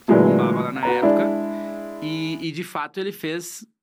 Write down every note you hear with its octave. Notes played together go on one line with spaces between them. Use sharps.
A#2 D3 E3 F#3 G#3 A3
F#4 B4 A#5
G#3 D4 E4